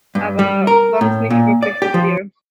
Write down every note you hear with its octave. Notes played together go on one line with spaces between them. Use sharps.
G2
G3
A#4
A2
A#2
D5
G4
F3